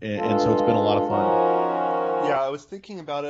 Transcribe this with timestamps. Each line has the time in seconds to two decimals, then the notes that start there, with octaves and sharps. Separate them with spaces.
0.16 G2 G#3 F4 A4
1.08 D#3 F3 C#4 F#4 A#4